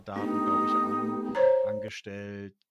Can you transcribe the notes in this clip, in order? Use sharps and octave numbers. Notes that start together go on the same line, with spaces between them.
A3 B3 D4 D#4 G4
C5 C#5 A#5